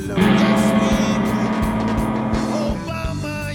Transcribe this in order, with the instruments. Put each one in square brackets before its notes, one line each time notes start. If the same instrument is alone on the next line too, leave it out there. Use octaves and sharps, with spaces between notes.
[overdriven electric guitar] F#2 A2 [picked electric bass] F#3 G#3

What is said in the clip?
them, yes, we can. Obama,